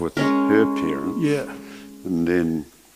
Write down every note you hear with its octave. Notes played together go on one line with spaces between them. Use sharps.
G#3 C#4 A#4